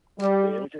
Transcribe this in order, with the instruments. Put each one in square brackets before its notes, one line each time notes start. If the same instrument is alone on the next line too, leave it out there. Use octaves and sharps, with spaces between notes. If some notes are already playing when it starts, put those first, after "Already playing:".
[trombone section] G3